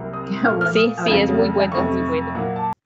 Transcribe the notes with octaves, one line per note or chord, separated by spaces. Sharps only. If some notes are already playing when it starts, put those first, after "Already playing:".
Already playing: C2 C3 F#3 A#3
D#6
A#2 A3 F6
F6
D#6
F2 C#3 F3
F2 C3 F#3 A3 C#6
A#2 F#3 A#3 F#5
F#5
A5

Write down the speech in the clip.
sí, sí, es muy bueno, muy bueno.